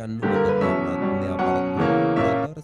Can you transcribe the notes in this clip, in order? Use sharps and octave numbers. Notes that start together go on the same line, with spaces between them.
G2 D3 A#3 G4
A#4
B4
E2 B2 F#3 C#4 E5
B2 G3 C#4
B2 F#3 C#4 F#5
E2 C#3 E3 A#3 C#4
A#2 A#3 C#4 E5